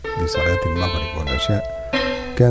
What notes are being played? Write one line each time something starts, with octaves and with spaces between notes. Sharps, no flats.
A4
C5
A3
E5
B3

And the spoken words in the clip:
لصلاة المغرب والعشاء كان